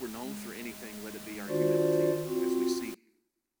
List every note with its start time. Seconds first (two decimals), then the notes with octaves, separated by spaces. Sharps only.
0.23 G#3
1.48 D#3 D4 F4 F#4 C5 D5
2.27 C4 F4 F#4